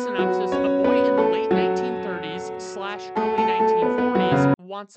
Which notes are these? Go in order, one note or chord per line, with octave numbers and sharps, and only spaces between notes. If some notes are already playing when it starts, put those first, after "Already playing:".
Already playing: B3 B4
F#3 F#4
C#4 C#5
B3 B4
A3 A4
F#3 F#4
A3 A4
A3 A4
A3 A4
B3 B4
B3 B4
F#3 F#4
C#3 C#4